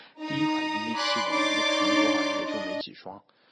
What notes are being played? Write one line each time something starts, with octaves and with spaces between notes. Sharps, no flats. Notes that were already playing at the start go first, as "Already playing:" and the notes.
D#4 A#5 D#6
D5 G#5 B5 C6 D6 F#6
D4 D#4 C#5 C6 D6 A6
D4 D#5